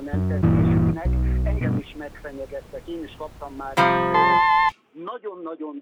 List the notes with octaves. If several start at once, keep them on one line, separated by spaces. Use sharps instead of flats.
F#2
D1 G2 A#2 E3
B1
G2 B2
C3 F3 G3
A5 C6